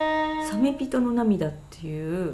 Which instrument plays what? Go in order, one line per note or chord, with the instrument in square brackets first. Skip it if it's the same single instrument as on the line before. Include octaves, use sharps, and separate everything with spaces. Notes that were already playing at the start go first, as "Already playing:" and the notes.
Already playing: [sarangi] D#4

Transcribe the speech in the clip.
サメ人の涙っていう。